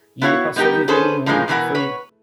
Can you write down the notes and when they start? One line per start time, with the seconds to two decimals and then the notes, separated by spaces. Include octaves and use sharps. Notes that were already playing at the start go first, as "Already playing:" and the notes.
0.22 B3 E4 F#4 C#5 F5
0.56 G3 B3 D#4 G4 A#4
0.88 C#4 G#4 A4 B4 C5
1.26 A2 F3 G#3 A#3 G#5
1.48 B2 E3 A#4 B4 F#5
1.75 B4 C#5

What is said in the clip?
e ele passou a viver num mundo que foi